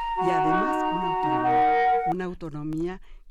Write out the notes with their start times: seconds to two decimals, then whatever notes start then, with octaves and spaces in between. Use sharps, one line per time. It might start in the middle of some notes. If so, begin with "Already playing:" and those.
Already playing: A#5
0.15 F#4
0.40 D#4
0.66 F#4 A#5
0.92 F#4
1.18 D#4
1.44 A#4 F#5